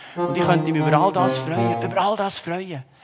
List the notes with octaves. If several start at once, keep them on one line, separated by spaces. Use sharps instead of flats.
F3
F3
D#3
D#3
C3
A#2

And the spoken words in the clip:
Und ich könnte mich über all das freuen. Über all das freuen.